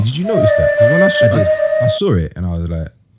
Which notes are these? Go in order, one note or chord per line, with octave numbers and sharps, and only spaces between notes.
E5
D#5
D5
D5
D5
D#5
D#5
D5
D#5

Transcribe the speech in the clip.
Did you notice that? Because when I saw, I I, did. I, saw it and I was like,